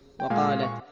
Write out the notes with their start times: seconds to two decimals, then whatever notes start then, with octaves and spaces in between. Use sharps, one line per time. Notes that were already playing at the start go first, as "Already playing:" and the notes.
0.20 G5
0.30 A#2 G#3 F5 G#5
0.63 C#6